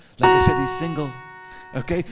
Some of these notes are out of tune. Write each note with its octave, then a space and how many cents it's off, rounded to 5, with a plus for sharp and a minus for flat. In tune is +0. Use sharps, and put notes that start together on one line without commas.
F#4 +0 A#5 +0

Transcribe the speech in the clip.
Like I said, he's single. Okay?